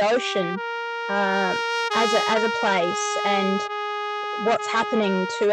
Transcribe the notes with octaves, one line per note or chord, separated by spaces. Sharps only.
G4
A#4
G#4
A#4
G#4
G#4
G#4
A#4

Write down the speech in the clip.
ocean um, as a as a place and what's happening to